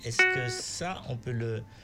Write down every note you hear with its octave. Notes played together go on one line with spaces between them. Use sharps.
F#4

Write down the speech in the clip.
Est-ce que ça, on peut le